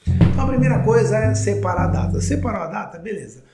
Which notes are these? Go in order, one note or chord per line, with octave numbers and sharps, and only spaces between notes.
F2 C3 F#3
D3 F#3 A#3
C3 F3 A#3
G#2 C4
F#1 F#2 E3 C4